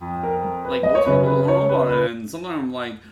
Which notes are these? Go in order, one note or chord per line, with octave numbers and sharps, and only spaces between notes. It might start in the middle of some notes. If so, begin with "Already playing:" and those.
Already playing: F2 F3
A#4
B4
D#5
C#5
F#2 C#3 F#3 B4
B4
C#5
B4
B4